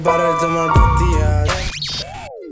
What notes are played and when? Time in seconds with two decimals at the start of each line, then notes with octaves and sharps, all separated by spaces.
0.06 B4 E5 B5 D6
0.68 A#5 C#6 F6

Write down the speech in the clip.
paro de tomar pastillas.